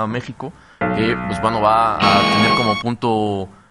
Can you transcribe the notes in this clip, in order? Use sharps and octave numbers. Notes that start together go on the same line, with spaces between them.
B1
E3 G#3 A#3 C#6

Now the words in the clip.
a México, que pues bueno, va a tener como punto